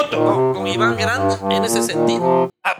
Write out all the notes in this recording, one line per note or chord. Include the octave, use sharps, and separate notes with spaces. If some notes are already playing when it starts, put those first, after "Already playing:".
A#2 D#3
C3
G2
A#2
G2
G2
G2
A#2
A#2 D#3
D#3
C3 F3